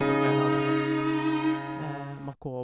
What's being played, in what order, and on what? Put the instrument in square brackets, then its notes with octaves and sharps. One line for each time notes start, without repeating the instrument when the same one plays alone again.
[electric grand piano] C#3 [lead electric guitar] D#4